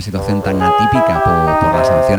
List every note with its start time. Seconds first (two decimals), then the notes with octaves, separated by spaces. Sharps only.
0.17 G2
0.42 C#2
0.61 G#4
0.95 E4
1.15 G4
1.47 D#4
1.73 C3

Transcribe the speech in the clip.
situación tan atípica por, por, la sanción